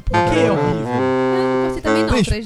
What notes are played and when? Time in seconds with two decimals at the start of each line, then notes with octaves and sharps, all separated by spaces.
0.14 F3
0.35 E3
0.57 D3
0.72 A2
0.85 B2
0.99 C3
1.86 A2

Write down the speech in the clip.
Por que é horrível? Eu não curti também não, 3D.